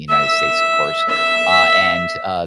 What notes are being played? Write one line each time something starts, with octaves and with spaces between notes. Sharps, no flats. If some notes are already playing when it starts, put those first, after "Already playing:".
E5
E5